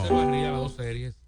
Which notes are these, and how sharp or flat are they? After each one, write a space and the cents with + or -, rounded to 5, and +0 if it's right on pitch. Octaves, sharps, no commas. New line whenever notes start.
B3 +0 G4 +0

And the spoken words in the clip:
hacer barrilla las dos series.